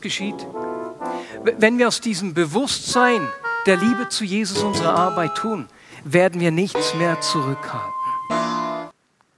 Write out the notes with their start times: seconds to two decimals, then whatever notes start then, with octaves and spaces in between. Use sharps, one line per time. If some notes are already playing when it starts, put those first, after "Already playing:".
0.18 F2 A#2 C#3 E3 F#3 C#4
0.53 B2 B3 E4 F4 A4
1.00 F3 B3 C4 D4 E4 F4
1.29 C2 A2
2.94 C#5
3.44 A#4
3.69 G4
4.55 D3 E3 F#3 G#3 B5
4.73 D3 E4 C5
4.96 G#4 E6
6.75 D3 D#4 B4 C6
8.30 E3 A#3 D4 F4 E5 D#6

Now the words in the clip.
geschieht, wenn wir aus diesem Bewusstsein der Liebe zu Jesus unsere Arbeit tun, werden wir nichts mehr zurückhalten.